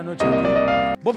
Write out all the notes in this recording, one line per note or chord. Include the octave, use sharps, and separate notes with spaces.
C2 C3 G3 A#3 D#5
D#5
D5
D#5
F5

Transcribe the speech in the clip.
noche aquí? ¿Vos